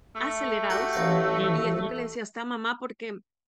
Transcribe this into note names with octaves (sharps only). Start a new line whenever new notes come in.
A3
F#4 G4
A1 F#3 F5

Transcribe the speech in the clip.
acelerados y es lo que le decía a esta mamá porque